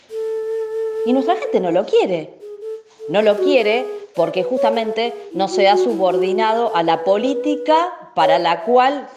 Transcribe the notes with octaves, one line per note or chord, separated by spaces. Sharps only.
A4
G#4
A4
A4
G#4
G#4
F#4
G#4
D5
B4
C#5
A4
G#4
E4
F#4
F#4
E4
F#4
G#4
F#4
G#4
A4
B4
C#5
D5
E5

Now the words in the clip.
Y nuestra gente no lo quiere. No lo quiere porque justamente no se ha subordinado a la política para la cual